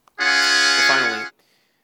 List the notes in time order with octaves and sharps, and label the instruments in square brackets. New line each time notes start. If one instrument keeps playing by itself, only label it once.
[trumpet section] C#4 F4 G#4 F#5